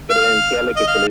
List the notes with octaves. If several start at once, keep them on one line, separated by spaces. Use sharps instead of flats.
F5
D#5
F5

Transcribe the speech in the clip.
credenciales que se le